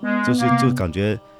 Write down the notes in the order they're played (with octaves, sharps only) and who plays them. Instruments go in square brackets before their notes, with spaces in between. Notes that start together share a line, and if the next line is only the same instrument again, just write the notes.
[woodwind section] G#3 [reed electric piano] B3
[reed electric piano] B3
[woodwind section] A#3
[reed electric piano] C3